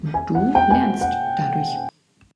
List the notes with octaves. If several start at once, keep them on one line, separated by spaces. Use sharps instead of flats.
G#5
F#5
G5
G#5
F#5